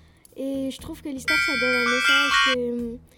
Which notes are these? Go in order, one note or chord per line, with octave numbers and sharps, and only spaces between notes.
F6 G6 B6 C#7 D7
C#7
D6 F#6 G6
F6 G6 C7 E7 F#7
C#6 F6 F#6 A#6